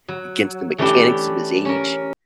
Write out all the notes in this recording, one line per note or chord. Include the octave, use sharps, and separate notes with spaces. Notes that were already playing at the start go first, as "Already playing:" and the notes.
F#3
E3 A3 C#4 D4 E4 G4
C#4 A#4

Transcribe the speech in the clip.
against the mechanics of his age,